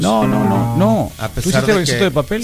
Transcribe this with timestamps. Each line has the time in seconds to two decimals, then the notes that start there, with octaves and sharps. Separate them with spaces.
0.22 C3
0.33 C3
0.44 A2
0.55 A#2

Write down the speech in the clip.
No, no, no, no. A ¿Tú pesar hiciste de avioncito que- de papel?